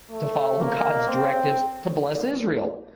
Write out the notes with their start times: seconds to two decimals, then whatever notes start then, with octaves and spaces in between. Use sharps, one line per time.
0.11 A3
0.61 A#3
1.08 C4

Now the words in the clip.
to follow God's directives to bless Israel.